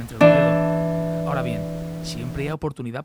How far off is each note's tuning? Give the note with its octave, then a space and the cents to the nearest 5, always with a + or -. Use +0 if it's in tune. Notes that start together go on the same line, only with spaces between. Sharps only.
E3 +0 D4 +0